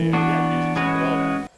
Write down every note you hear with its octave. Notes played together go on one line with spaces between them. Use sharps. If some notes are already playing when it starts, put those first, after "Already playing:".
Already playing: E3
B3 D4 F#4
G#3 C#4 F#4 B4